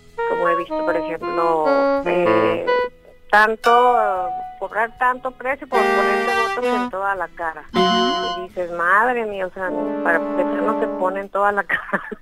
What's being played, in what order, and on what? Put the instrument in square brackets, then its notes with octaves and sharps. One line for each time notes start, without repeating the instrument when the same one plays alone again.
[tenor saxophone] A#4
C#5
D#4
F4
C#4
F3
A2
B4
[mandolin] F#5 D6
[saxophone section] G#3 A#3 G4
G4
B3
[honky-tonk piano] F#3 [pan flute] F5 [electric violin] C6 F#6
[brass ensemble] G#3 A3 D4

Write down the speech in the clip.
como he visto, por ejemplo, eh, tanto, cobrar tanto precio por ponerte Botox en toda la cara. Y dices, madre mía, o sea, para empezar no se pone en toda la cara.